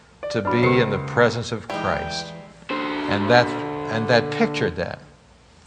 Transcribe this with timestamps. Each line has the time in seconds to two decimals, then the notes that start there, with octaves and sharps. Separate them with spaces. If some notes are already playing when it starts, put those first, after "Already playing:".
0.23 D5
0.45 F#3 D4 B4 B5
0.62 C#2 G4 A#4 C5 C7 C#7
1.70 E3 G3 G#3 D#4 E4 G5
2.71 D3 C5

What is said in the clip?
to be in the presence of Christ. And that, and that pictured that.